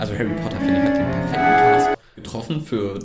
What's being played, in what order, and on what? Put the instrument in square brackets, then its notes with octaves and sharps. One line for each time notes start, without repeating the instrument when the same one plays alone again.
[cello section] E3
C#4 D4
E2 C3 F3
[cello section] D4 E4 G#4 [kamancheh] F#5